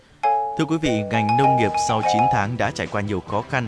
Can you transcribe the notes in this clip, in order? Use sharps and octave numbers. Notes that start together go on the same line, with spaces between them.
A4 C#5 F5 G#5
B4 D#5 G5
G#5
G#5
A#4 D#5 G5 G#5
G#5
G5
C5 D#5 F#5 G#5
G#5